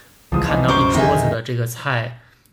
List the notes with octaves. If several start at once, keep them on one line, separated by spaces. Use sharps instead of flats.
C#2 E3 F3 G#3 D#6
C2 E3 F3 D#4
F#2 C5 C#6 D6 G7
F2 D3 D#3 G#3 D#4 E5 G#5